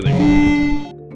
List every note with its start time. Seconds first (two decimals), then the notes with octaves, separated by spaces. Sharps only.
0.06 C#3
0.12 F#3
0.19 D4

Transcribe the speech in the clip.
வேண்டும்.